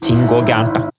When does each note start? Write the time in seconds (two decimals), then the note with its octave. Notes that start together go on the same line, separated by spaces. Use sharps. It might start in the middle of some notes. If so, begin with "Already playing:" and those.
0.02 G#1 E4
0.21 G#1
0.42 G#1
0.61 G#1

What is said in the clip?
ting går gærent. Da.